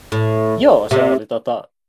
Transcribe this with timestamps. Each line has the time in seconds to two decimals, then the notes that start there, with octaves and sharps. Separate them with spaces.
0.12 A2
0.91 C3